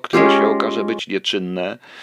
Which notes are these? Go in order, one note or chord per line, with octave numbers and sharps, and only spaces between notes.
G#3 C#4 F4 G4